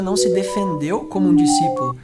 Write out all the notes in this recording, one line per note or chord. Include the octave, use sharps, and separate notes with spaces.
F#4
B4
D5
B5
D#4
D#4
D4
F#5
G5
C5
C#6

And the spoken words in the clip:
não se defendeu como um discípulo?